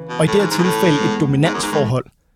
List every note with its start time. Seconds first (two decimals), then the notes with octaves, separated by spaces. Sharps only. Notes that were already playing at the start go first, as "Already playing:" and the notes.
Already playing: C#3 E3
0.09 B2
0.28 A2
0.39 G#2
0.51 G#2
0.59 B2
0.64 A2
0.93 A3
0.99 G#3 B3
1.45 G#2
1.54 F#2
1.63 G#2
1.72 A2 E3 G#3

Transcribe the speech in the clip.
og i det her tilfælde et dominansforhold,